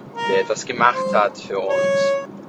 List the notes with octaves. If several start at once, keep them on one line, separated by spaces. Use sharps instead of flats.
A#4
C5
C#5